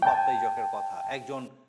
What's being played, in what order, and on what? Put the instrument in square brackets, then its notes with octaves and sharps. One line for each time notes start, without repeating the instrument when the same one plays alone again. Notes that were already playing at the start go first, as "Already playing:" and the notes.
[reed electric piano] G5 A5